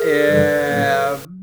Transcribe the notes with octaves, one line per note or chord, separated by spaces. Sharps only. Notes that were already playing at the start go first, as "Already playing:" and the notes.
Already playing: G#4 A#4
F#2 C#3 E3 G3 A4 B4
A2 F#3 A#3 C#4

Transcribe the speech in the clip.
É...